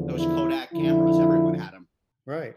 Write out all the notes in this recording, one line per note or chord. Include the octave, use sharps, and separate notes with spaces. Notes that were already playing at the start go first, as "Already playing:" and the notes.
Already playing: E2 D3 F3
E4
F2 D3 F3 E4